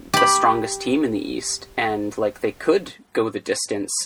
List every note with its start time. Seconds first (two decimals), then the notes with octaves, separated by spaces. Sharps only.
0.14 G4 B5